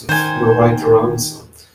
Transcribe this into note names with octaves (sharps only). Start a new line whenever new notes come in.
D#3 C5 G#5